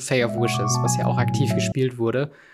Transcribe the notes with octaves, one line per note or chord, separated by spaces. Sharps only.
G#3 D5
E5
B2 F#5
C#6
B2 D6
C#6
B2 A5
F#3 G#5
F#3
A2
A2
F#3 E5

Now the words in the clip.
Fay of Wishes, was ja auch aktiv gespielt wurde,